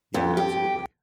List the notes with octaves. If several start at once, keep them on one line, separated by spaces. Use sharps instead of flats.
F2
G4